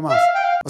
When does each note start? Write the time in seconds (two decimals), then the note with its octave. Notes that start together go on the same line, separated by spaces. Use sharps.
0.09 E5
0.14 F5
0.34 G5
0.44 F5